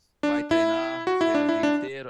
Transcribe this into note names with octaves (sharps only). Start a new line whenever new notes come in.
D4
E4
F#4
E4
D4
E4
D4